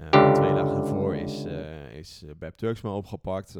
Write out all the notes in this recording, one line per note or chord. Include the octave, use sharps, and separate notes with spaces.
C#2 D3 G4